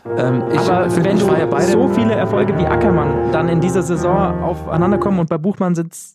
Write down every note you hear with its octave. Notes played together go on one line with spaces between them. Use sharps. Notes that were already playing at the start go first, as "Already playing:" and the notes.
A#2 A#3
C3 C4
C3 C4
A#2 A#3
A2 A3
F2 F3
A#2
C3
D2 D3
C3 C4
A#2 A#3
G3
F2 F3
G2 G3
A2 A3
C3
C3
D2 D3
D2 D3
D#2 D#3
A#2 A#3
A3
A#2 A#3
C4
A#2 A#3
A#2 A#3
C3 C4
C3 C4
F2 F3
D#2 D#3
A#2
C3
D3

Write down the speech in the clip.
Ähm, ich Aber finde, wenn ich du beide. so viele Erfolge wie Ackermann dann in dieser Saison aufeinander kommen und bei Buchmann sind